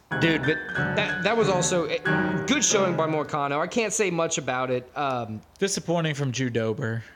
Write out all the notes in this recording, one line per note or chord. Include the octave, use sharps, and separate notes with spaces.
D2 C3 D#3 G#3 F#6 G#6
G6 A6
G6
G#1 F#2 D3 F#6 G#6
F#6 G#6
E1 D#2 D3
G#1 F#2 D#3 G3 F#6 G#6
C#3 F3 G#3